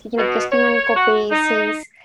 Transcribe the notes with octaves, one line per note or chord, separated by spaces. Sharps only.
B2
C#5
F#4
D#4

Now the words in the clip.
γυναικείας κοινωνικοποίησης,